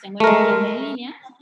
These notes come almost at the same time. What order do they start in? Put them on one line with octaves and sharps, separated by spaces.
A3 A#4 G#3